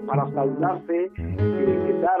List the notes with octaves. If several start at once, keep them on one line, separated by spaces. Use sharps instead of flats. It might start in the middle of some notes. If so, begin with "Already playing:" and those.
Already playing: G#3 A3 B3
D3
D3
E2
F#2
G#2 G#3
F#3
F#2 E3
F#3